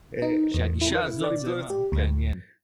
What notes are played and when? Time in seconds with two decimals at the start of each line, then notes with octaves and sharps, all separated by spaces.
0.22 D#4
0.54 E2
0.81 E4
1.24 D5
1.70 G4
1.92 D2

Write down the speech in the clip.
שהגישה הזאת זה מה, כן. מעניין.